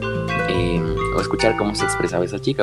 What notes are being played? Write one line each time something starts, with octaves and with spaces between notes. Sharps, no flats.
G4 C5 C6 F#6
F5 C#6 G6 B6 D#7 E7
B5
C#6 D#6 C7
G5 A#5 F#6 A6 C#7
G5 B5 D6 F6 F#6 B6